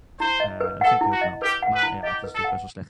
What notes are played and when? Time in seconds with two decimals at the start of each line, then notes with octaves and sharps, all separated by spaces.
0.19 E4 C5
0.40 D#5
0.61 B4
0.81 A4 F#5
1.01 E4
1.12 F#4
1.21 D#5
1.42 G4 B4
1.63 F#5
1.73 B4
1.83 E4
2.03 G4 D#5
2.24 B4
2.33 A4
2.44 F#5